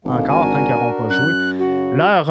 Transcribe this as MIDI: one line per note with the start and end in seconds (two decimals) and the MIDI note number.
0.05 0.85 32
0.05 0.26 50
0.05 0.26 56
0.05 0.26 58
0.29 1.24 62
0.29 1.24 66
0.29 1.24 70
0.29 0.89 80
1.10 2.18 42
1.10 1.50 90
1.59 1.99 49
1.59 1.99 54
1.59 2.06 66